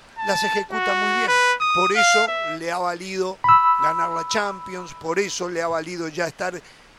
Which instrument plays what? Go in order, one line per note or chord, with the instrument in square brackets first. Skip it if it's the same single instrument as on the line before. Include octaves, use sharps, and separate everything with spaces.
[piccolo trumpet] A5
F#4
B4
D#6
F5
E5
[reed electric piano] B5 E6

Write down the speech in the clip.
las ejecuta muy bien. Por eso le ha valido ganar la Champions, por eso le ha valido ya estar